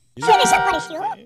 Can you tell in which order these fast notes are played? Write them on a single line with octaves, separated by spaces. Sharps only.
A#4 F#5 G4